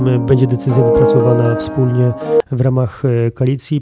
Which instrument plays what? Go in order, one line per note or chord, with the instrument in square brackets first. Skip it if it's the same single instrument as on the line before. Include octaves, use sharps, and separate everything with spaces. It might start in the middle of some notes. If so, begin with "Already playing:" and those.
Already playing: [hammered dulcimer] C#3 G3 A#3 C4
C3 D#3 G#3 C4
C#4
D#4
D#4
D#3 A#3